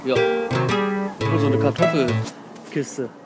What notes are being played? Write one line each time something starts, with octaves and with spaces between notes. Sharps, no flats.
A#3 G4
C3 D#3 F#3
G3 G4 G#4
A2 C#3
E3 E5
A2